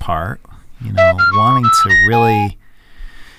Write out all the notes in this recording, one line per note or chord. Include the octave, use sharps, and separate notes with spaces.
E5
F6
C#6
E6
A#6
G#5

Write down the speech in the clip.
part, you know, wanting to really